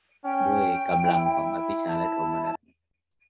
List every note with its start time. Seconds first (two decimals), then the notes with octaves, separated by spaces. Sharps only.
0.24 C#4 G5
1.04 E4
1.84 B5
1.89 A5